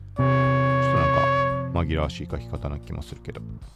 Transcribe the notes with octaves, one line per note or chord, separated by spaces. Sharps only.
C3 C#5